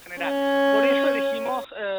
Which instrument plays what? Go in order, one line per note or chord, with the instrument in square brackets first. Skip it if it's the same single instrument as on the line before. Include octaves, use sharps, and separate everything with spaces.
[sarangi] C#4